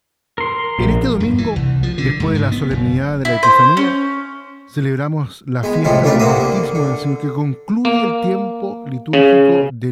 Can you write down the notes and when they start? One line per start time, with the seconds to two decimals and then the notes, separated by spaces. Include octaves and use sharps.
0.38 A#4 C6
0.79 A#1
1.20 G2
1.38 E3
1.56 C2
1.83 F3
1.98 D3
2.20 G#2
2.35 D#3
2.52 B3
2.70 F#1
3.25 E4
3.43 C5
3.77 C#4
5.63 G#3 B3
5.85 A2 C3 F3 G#3 A3
6.04 C#3 A3 D4 F4 A#4 B4
6.19 C3 A#3 C4 E4 F#4 D#6
6.36 D3 A#3
6.75 D3
7.85 A#3
9.13 C#3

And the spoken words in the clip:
En este domingo, después de la solemnidad de la Epifanía, celebramos la fiesta del bautismo del Señor que concluye el tiempo litúrgico de